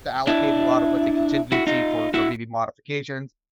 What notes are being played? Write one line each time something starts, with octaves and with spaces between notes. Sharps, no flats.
D4 E4
E4 F#4
D#4 F4
E4 F#4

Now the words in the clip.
to have to allocate a lot of, let's say, contingency for for maybe modifications,